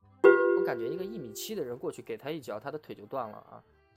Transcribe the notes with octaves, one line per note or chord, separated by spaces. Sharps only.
F4 G4 B4